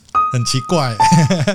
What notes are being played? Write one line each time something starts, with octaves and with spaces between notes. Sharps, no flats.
D#6
A5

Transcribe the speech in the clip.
很奇怪。